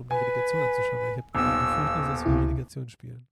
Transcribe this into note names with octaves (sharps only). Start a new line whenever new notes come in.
B4 G#5
D#1 B1 E6
C#2 C3 E4